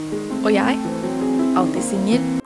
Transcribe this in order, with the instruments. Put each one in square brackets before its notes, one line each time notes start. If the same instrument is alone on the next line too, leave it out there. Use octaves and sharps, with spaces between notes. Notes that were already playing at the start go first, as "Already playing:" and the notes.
Already playing: [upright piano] D#3
G#3
[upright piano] A3 [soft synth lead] C4
[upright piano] A3
A3
E3
[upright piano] F#3 [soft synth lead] C4
[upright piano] G#4
E4
D#3
[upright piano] A#3 [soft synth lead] C4
[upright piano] A#3
E3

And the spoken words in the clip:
Og jeg, alltid singel,